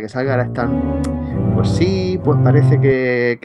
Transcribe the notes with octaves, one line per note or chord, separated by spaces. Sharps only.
A#1
D#2 D3 B3 C#4
A#1 E2 G2 E3 F#3
F2 A2 C3